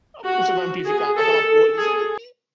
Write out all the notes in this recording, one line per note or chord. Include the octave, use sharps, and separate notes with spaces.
F#4
G#4
A4
G#4